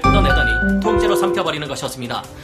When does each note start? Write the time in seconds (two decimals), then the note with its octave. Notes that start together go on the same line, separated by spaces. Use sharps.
0.04 G1 F#3 C4 G5 D6
0.28 A1 F#5 F#6
0.62 G3
0.85 F4 G4 B4